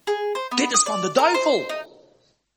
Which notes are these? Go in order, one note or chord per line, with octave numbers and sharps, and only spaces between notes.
G#4
C5
B3
D#6
D5
A#4
C5
D#4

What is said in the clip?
Dit is van de duivel.